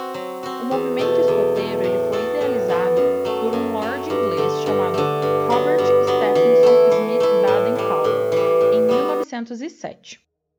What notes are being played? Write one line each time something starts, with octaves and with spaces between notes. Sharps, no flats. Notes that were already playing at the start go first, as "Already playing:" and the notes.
Already playing: C4 F#4
F#3
C4 F#4
E2
B2 A3
E2
B2 A3
A2
E3 B3 F#4 A4
A2
E3 B3 F#4 A4
F#2
F#3 A3
F#2
F#3 A3
G2
D3 A3
G2
D3 A3
G2
F#3 B3
G2
F#3 B3
E3
A3 E4
E3
A3 E4
A2
E3 G3
A2
E3 G3
A2
G3 B3 F#4